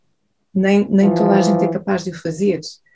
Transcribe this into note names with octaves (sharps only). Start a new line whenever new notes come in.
E3 F3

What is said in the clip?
nem, nem toda a gente é capaz de o fazer.